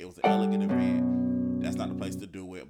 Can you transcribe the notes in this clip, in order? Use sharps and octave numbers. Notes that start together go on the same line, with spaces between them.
G3 A4 D5 F#5
F#2 B2